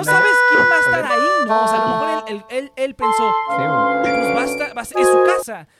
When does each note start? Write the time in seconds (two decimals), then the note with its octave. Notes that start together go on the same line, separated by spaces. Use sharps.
0.07 B4
1.10 D5
1.49 A3
3.02 A4 C6
3.49 D2 C#4 B4 F5
4.06 D7
4.95 F#4 A#4 C5 D#5 G#5